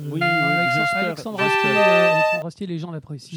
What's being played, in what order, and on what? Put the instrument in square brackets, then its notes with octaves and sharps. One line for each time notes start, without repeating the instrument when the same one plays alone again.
[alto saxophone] F5
[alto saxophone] G4 [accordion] A5
[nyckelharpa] D#5